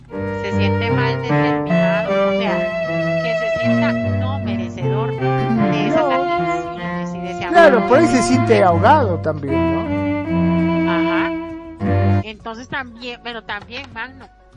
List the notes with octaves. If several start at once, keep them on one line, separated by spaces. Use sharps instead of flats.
G2 A#4
G2
C3
D3
F3 E5
G3 D5
F3 E5
E3
A#2
G2
A#2
C3 A4
C3 G4
D3 F4
E3
F3
F4
G3
A#2
A2
G2
F2 E4
G2 D4
F2 E4
G2 F4